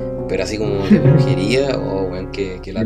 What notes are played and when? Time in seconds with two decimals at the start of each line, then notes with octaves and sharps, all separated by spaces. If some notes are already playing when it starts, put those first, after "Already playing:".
Already playing: B2 G3 C4
0.18 B2 G3
0.62 C#3 F#3
0.95 C4
1.05 C#3 F#3 C#4